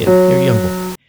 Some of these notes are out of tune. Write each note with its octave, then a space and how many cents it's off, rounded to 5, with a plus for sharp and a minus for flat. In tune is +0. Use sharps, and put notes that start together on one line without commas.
F#3 -15